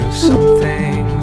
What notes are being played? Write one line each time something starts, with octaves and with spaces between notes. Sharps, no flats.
E4
C4
A4